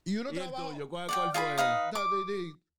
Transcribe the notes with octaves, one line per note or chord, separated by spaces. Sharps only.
D5 F#5 G5
F4 G#4 G#5 B5
D#4 B4 F5 D#6
D6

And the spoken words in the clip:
Y uno el trabaja- tuyo? ¿Cuál, cuál fue? Da- di- di,